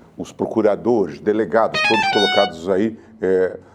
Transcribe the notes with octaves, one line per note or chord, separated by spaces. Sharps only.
D#5
G#5
A5
G5
F#5